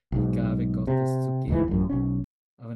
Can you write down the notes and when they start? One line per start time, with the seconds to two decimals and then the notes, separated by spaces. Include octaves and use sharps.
0.12 B1 G#2
0.87 C3
1.48 D#1 D2 G#2 E3
1.68 A1 F#2
1.90 B1 C#4